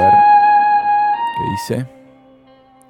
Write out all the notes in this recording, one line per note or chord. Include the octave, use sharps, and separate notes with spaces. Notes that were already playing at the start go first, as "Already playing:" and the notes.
Already playing: G#5
G#5
A#5